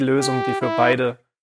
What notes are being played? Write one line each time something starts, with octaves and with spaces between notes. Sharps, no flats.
G4
E4